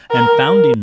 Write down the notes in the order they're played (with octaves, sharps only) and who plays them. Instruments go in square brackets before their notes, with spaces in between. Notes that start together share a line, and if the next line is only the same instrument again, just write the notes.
[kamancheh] A#4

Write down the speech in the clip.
and founding